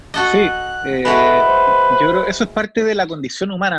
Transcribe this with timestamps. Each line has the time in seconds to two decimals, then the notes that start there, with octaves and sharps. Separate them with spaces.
0.14 F#4 A4 D#5 F#6
1.05 G#3 E4 F#4 A4 B4
1.46 C5